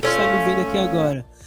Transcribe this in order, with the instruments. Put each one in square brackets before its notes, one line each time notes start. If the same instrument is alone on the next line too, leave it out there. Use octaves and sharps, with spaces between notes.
[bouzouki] A3 C#4 F4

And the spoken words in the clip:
que está me vendo aqui agora.